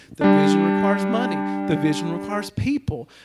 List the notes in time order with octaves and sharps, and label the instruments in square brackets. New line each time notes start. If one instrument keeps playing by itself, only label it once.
[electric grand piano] G3 D4